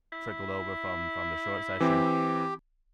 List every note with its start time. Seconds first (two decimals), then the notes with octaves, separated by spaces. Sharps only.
0.12 E4
1.80 E3 C4 G4